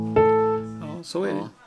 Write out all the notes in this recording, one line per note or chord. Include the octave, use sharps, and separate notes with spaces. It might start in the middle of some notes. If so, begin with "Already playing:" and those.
Already playing: A2 E3 A3
A4